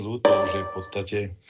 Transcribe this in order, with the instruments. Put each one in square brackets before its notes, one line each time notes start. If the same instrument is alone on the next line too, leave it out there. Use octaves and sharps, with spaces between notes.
[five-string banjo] D5